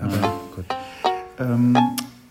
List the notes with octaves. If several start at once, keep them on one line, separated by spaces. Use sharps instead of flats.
C#4 F4 A4
C4
F#4 A#4
C#4 G#5 A5